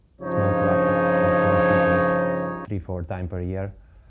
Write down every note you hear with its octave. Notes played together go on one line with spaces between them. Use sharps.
G2 C#3 F3 D#4 C#5